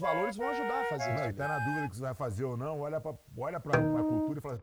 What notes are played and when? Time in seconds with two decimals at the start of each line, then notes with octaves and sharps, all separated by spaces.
0.01 C#5 F5 B5
0.39 A#4 F#5
0.98 C#5 E5 F5 G#5
1.40 G#5 G6
3.74 D#3 D#4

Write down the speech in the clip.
valores vão ajudar a fazer Não, isso. e ali. tá na dúvida que você vai fazer ou não, olha pra, olha pra cultura e fala assim,